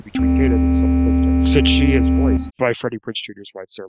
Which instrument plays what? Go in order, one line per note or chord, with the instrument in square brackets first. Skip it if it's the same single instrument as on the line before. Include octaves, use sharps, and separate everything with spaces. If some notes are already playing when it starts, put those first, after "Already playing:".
[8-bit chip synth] D2 C4